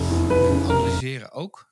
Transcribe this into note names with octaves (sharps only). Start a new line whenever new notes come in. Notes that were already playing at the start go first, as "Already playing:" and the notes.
Already playing: F1
E2
F1 B4
C#3
F1 A#4